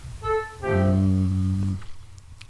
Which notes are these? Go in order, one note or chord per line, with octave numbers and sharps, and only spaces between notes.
A4
C3 F3 A3 G4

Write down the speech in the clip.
Mm.